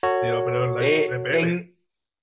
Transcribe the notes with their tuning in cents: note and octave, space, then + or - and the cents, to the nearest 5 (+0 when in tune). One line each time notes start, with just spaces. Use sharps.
F#4 +0 A4 +45 C#5 +0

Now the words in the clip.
Digo, pero la eh, En,